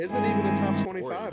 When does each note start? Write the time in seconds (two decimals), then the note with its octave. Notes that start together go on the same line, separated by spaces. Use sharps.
0.10 G2 D#3 G#3 C4 E4 G#4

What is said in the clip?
Is like, it even a top 25.